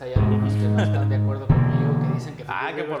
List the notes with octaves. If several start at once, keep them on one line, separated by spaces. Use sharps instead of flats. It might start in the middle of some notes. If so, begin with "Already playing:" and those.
G#2 G#3
B2 D3 E3 A#3